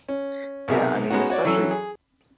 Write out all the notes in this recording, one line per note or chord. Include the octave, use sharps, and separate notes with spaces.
C#4
B1 G#2 C3 G#4 A#4 E5
G#3 B3 C#4 D#4 F#4
F#4 C#5 D5
E3 F#3 C#4 A4 E6
G#4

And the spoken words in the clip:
Yeah, I mean, especially